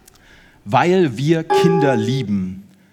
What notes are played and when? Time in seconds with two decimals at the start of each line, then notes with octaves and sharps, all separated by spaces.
1.50 G4 G#4 G#5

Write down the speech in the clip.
Weil wir Kinder lieben,